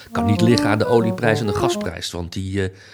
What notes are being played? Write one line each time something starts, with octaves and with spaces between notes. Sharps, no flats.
A#3
F3
D4
B4
F#3
D3
G#4
F4
G#3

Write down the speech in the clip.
Kan niet liggen aan de olieprijs en de gasprijs, want die